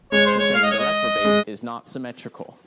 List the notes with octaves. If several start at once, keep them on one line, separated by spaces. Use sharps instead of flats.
G#3 C#5
C5
C#5
F5
D#5
C#5
D#5
G#3